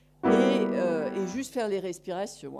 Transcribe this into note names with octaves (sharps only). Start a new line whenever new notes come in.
G3 A#3 B3 E4 F#4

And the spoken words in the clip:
et, euh, et juste faire les respirations.